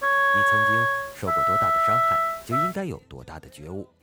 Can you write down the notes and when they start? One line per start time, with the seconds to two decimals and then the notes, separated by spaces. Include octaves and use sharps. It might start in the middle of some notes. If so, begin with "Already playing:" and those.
0.03 C#5
1.28 E5
2.52 E5